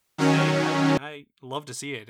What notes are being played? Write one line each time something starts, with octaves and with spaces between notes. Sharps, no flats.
D#3 F#3 C#4